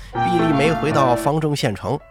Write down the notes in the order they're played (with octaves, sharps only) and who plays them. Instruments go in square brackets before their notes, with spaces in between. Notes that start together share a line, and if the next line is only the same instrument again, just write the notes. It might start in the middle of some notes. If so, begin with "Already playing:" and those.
[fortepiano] A#2 [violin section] G5
[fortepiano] A3
[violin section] F5
[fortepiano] A3
[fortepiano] A2 [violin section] D5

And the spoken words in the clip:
毕丽梅回到方正县城。